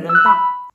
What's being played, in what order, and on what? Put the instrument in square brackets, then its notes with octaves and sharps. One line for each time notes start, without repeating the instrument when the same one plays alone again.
[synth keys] E6
F#6
E6
B5